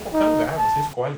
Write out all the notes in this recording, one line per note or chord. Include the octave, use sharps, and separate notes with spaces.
D#4
A5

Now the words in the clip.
qualquer lugar, você escolhe,